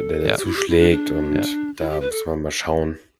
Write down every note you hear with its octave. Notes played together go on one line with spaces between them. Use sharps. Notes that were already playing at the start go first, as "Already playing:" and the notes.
Already playing: A4
G4
E4
G4
E4
D4
D4
E4
G4
B4
A4